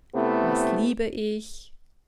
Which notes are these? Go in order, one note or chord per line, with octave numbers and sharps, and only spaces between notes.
C3 A3 B3 E4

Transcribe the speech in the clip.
was liebe ich?